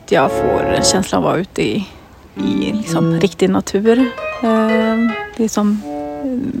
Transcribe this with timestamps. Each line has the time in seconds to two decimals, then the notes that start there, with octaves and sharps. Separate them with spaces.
0.23 D2 A2 C#4 F4 A4 C#5
2.36 G3 D4 D6
2.86 E3 C#6 F6
3.85 A#4
3.99 C5
4.18 D#5
4.32 C6
4.45 D6
4.56 D#6
4.69 B4
4.81 E5
5.09 G#4
5.77 D3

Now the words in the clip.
jag får en känsla av att vara ute i, i liksom riktig natur. Eh, det är som eh,